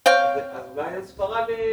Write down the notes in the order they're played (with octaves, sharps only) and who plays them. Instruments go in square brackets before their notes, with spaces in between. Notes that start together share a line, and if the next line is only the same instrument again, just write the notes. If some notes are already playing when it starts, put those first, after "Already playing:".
[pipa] C4 C#5 F5 G5